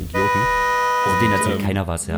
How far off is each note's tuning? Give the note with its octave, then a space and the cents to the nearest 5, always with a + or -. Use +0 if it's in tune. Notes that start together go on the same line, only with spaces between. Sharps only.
B4 +0 D#5 +0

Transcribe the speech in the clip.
Idioten. Also Und, denen erzählt ähm, keiner was, ja.